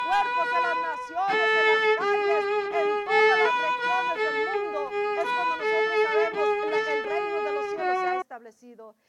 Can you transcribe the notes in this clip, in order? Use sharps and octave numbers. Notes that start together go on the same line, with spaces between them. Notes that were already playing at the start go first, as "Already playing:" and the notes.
Already playing: B4
A4
G#4
G#4
A4
B4
B4
A4
G#4
G#4
B4
A4
G#4
A4
G#4
F#4